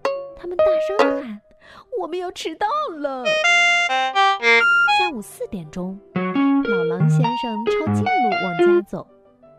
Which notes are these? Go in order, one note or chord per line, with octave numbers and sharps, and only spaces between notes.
C#5
D#5
C#4 B4 C#5
D#5
F5
C4
G4
A#3
F6
G#5
F#3
C#4
A#4
D#3
A#5
G#4
G#2
F#5
F5
F4